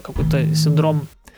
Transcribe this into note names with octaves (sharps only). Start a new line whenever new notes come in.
A2 D#3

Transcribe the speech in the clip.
какой-то синдром